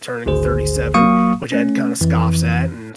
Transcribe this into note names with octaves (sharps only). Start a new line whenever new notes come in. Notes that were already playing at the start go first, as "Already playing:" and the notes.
G#1 D2 D3 G#4 C5
G1 F#3 A#3 F5 C#6 D#6
A3 C#4
F2 E3